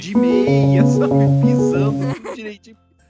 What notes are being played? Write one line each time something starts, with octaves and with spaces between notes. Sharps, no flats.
B3
G#4
C#3
C#3
B3
G#4
C#3
C#3
B3
G#4
C#3
C#3